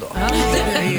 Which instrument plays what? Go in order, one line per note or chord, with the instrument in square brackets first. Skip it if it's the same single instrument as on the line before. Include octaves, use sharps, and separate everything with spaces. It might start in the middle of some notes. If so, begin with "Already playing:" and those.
[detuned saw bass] A1 [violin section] A3 F#5 A5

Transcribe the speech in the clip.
då. Ja, det är du.